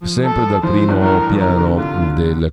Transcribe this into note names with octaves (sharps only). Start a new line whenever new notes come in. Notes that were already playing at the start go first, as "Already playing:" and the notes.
Already playing: F3
A4
F3 C5
E3
G2
A2 A#4
E3
F3
E3 A#4
C3
D3
D3 F4